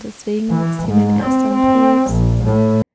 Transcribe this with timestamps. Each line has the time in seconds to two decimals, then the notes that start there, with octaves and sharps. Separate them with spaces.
0.50 E3
0.89 G#2
1.23 C4
1.54 C4
2.11 A#1
2.44 A2